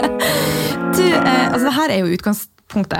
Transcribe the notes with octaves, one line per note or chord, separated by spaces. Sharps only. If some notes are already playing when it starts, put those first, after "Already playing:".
Already playing: G#3 B3
D#3 G#3 B3 D4
F3 A#3 C#4
F3 A#3 C#4 D4 E4
D#4 F4
B3 E4 F#4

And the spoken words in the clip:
du, eh, altså det her er jo utgangspunktet.